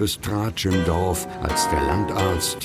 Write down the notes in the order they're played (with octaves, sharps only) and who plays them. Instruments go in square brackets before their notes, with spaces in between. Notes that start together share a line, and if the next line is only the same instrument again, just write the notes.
[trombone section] E3 [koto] G4 B4
[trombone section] F#3
[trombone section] D#3 C#4 F#4 [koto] A#3 D#4
[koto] G4 B4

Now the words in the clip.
es Tratsch im Dorf, als der Landarzt,